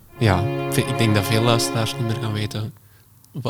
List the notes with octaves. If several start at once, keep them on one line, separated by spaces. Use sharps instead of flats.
C#3 F4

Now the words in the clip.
Ja, ik denk dat veel luisteraars niet meer gaan weten